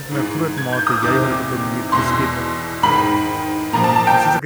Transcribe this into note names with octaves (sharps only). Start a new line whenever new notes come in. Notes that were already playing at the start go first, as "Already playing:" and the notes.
Already playing: A6
G#2 E3
G#6
G6
D#6
E2 C3 D#3 D6
E2 B2 C6
G#2 D#3 B5
A#2 F3 A#5
A5
A5
G5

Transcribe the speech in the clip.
dit in 'n groot mate jy wat dit op 'n manier geskep het. En soos ek